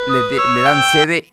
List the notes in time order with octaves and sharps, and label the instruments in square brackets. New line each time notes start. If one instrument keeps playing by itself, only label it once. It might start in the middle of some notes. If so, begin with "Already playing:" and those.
Already playing: [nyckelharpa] B4
[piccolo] D#6
[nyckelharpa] C#5 [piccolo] E6
[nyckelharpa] G5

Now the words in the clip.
le, le dan sede